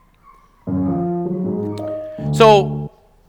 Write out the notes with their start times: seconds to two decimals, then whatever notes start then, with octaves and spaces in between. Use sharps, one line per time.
0.67 F#2
0.87 F3
1.25 F#3
1.44 G#2
1.62 D#4
1.79 D#5
2.18 D2